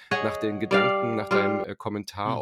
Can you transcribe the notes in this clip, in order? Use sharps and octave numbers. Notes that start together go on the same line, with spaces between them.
G#4 C#5 D#5 F#5
G3 D5 F5
G3 F4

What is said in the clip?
nach den Gedanken nach deinem äh, Kommentar mhm.